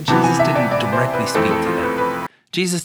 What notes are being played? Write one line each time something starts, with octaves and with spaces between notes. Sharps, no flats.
C3 E3 B3 A5
G#5
E5
D5
D5
C5
B4
F2 E3 A3 C4 A4
A4
F4
B4
B4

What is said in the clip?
jesus didn't directly speak to that. Jesus